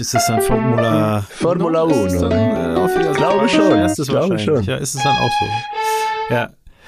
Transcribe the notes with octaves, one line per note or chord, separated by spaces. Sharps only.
F5
G4
A3
D5
D#3
C#4
A3
G3
F#4
G4
A#5
C#5
D#4
F5
G#5
A4